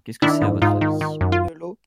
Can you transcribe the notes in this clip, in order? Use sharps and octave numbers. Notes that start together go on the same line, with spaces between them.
D#3 D4 E4
G#2
G#2 D#4 F4
D#3
D#3
F#2
F4